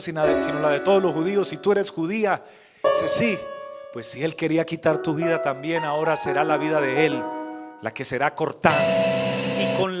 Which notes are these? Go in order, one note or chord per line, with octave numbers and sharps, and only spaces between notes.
C#4 E4 F#4 D5
C#5 D5
F#4
E5
A#5
G#5
F#4
D#4
B4
F#5
D#4
C2 F#2 B4 E5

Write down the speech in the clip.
sino la de todos los judíos. Si tú eres judía, dice, sí, pues si él quería quitar tu vida también, ahora será la vida de él la que será cortada. Y con